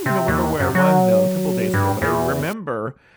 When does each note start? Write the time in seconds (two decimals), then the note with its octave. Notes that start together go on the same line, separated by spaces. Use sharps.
0.06 C3
0.28 D#2
0.60 F#2
0.75 F#3
1.74 G2
2.02 E2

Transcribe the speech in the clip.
even remember where I was now, a couple days ago, but I remember